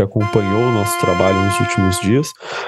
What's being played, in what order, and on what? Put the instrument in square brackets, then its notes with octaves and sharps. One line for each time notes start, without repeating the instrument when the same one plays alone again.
[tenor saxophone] F4 [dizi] C6